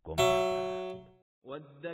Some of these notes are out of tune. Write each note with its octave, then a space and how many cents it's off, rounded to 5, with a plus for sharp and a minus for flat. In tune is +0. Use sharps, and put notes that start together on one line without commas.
F#3 +0 E5 +20